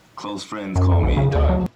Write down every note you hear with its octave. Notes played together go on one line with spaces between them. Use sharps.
F#2
F2
B1
C#3
D2
F#3